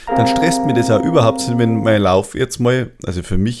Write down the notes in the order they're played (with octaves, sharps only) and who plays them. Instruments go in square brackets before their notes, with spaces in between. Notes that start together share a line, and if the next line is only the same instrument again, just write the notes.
[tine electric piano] C4 G4 G#4 A#4 F5 A#5